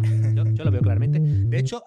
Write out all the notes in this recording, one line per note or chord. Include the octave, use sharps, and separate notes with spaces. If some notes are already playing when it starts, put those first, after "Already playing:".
Already playing: A2
G2
G2
A#2
D3
D#3
D3
G2
A#2
C3